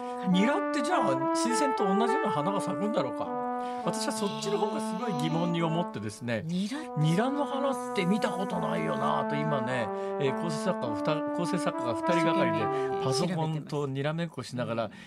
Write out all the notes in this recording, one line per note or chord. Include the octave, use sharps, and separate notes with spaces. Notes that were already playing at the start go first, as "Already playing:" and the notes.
Already playing: B3
D4
E4
E4
A4
G4
A4
D4
B3
A3
A3
B3
D4
A3
B3
A3
G3
A3
D4
D4
E4
E4
G4
G4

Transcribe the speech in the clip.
ニラってじゃあ水仙と同じような花が咲くんだろうか。私はそっちの方がすごい疑問に思ってですね、ニラニラの花って見たことないよなと今ね、えー、構成作家構成作家が2人がかりでパソコンとにらめっこしながら、